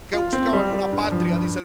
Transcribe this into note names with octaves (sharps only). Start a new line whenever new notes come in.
F4
C4
G3
G3
G2
F3
G2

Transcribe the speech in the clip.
que buscaban una patria, dice el